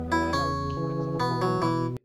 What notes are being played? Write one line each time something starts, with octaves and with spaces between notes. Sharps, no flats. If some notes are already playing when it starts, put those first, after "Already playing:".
Already playing: E2 B3
E4
C#3 C#4
E3
B2 B3
F#3
B2 E3